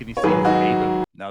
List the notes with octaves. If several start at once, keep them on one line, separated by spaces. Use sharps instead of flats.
C#5
G#2 D#3 F#3 G#4 B4
D#4 F#4